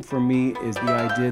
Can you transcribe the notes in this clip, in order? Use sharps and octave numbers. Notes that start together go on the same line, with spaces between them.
G3
D3
B3
G3 D5
E5
D3 F5
G5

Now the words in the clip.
for me is the idea